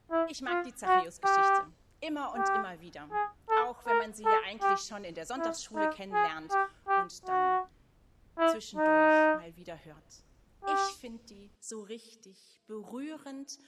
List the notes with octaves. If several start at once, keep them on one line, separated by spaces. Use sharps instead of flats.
E4
F4
F#4
G4
G4
G#4
A4
A#4
A4
G4
E4
D#4
G#4
G4
G4
F#4
E4
D#4
G4